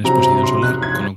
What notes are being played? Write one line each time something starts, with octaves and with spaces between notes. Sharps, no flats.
C3 F#3 C4 A#5
A#5
C6
F#6
G#6